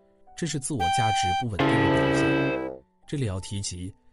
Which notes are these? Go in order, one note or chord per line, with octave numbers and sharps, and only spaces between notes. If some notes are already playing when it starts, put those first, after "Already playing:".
G5
C2 C#3 E4 C5 A5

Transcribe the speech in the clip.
这是自我价值不稳定的表现。这里要提及